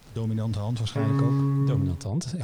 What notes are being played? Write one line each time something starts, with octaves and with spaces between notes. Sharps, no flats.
C#3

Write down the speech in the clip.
Dominante hand waarschijnlijk ook. Dominante hand, exact.